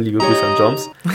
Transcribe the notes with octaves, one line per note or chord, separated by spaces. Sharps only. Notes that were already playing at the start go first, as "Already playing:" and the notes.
D#4 G4 C#5 D#5 A#5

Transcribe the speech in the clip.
liebe Grüße an Joms.